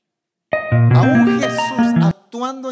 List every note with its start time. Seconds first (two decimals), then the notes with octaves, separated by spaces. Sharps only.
0.53 D#5
0.72 A#2
0.91 B2
1.03 C4
1.15 A#3
1.27 G4
1.43 D#5
1.58 A#5
1.79 A#3
1.96 E3